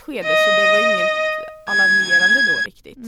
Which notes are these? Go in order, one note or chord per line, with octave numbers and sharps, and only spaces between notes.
D#5
G#6